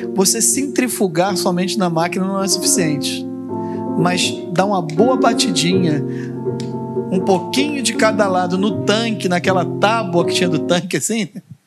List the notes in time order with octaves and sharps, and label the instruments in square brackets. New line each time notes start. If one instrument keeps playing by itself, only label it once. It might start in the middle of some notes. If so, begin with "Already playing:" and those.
Already playing: [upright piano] A#2 F#3 A#3
A#2 F#3
A#2 F3
A#2 F3
F4
D#4
C#4
A2 F3 C4
A2 F3 A3
A3
C4
A#3
A#2 F#3 D#4
C#4
A#2 F#3 C#4
C4
A#3
C4
C3 F3 A#3
A3
C3 F3 A#3
A3
A#3
A#3
A2 F3 A3
A#3
A2 F3 C#4
C#4
C3 F3 D#4
C3 F3
A2 F#3 D#4
C4